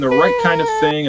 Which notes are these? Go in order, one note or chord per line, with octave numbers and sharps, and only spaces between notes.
B4
A#4
A4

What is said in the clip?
the right kind of thing